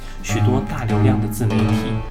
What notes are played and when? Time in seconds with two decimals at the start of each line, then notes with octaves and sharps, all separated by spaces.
0.29 G#2
0.89 G#2
1.50 A2
1.59 G#2
1.69 A2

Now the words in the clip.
许多大流量的自媒体。